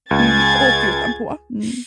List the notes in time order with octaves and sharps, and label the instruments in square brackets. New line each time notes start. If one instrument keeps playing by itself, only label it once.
[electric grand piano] C#2 [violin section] G#4 G#6 A6